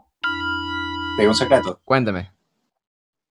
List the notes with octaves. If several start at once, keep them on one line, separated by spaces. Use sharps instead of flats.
F2 D4 E4 B5 F6